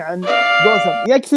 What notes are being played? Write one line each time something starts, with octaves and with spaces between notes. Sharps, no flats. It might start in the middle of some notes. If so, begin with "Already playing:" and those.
D5 F5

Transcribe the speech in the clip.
عن جوثم. يكفي